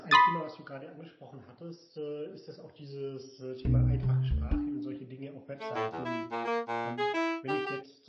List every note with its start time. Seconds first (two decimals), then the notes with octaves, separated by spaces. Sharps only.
0.11 B5 C6 D#6 A6
3.65 B1
4.03 C3
4.30 D2
4.51 D4
5.61 A3
5.74 A2
5.92 E2
6.05 E4
6.31 A#2
6.45 A#3
6.68 A#2
6.98 G#4
7.14 E4
7.49 G4
7.67 G4